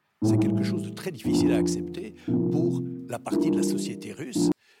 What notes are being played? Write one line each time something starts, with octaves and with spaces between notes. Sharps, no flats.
A2 E3 G3
E2 D3 F3
C2 C3 F3 A#3
E3 G3 D4 F4 A#4
D3 F3